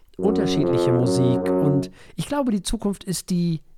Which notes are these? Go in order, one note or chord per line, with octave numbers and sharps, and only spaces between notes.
F#2
F2
F#2
F#2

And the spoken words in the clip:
unterschiedliche Musik. Und ich glaube, die Zukunft ist die,